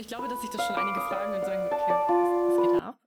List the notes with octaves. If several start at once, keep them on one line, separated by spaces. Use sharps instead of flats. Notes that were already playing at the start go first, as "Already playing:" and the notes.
B4
F5
D6
D#6
D5
F#5
A5
D5
F4
B4